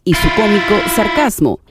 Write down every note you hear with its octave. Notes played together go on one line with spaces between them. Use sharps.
E4 F4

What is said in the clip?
y su cómico sarcasmo.